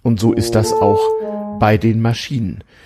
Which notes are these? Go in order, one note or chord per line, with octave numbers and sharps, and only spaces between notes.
A#2
A4
G#3